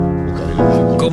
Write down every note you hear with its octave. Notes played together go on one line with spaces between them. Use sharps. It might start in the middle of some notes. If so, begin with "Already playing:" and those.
Already playing: F2 C#3 F3
A#2 F3 G#3 B3 E4